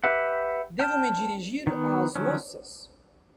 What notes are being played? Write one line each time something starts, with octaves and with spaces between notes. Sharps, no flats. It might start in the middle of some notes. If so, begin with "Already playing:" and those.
G4 B4 E5 F#5
G5 A5 F6
D#3 B3
D3 D#3 F3 F#3 C#4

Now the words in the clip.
devo me dirigir às moças